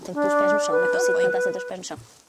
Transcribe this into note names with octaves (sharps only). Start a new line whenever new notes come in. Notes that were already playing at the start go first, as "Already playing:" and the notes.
D4
B4